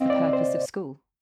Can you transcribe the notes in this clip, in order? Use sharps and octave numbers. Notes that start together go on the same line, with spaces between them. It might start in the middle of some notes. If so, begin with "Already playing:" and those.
Already playing: C4 D#5 F5
D5
C5